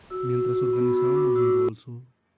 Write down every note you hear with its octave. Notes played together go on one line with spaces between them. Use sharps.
F#4 E6
F#4
F#4
B3
F#4 E6
F#4 D6
F#4 E6